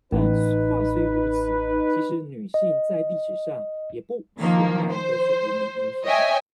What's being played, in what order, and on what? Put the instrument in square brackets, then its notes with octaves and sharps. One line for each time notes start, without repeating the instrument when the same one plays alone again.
[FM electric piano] A1 [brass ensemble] D#4 B4
[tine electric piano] D#5
[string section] D#3 F3 A#3
C5
C#5 D#5 E5 G5 G#5